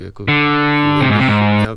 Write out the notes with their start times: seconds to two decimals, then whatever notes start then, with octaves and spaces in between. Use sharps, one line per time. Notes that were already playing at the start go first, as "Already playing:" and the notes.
0.28 D3
1.00 C3
1.10 G#2
1.19 C3
1.28 G#2